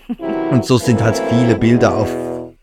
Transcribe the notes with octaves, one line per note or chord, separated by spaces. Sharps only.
F#2 C3 E3 F#3 E4
F#2 E3 A3 A#3 C4 E4
E2 B2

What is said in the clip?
Und so sind halt viele Bilder auf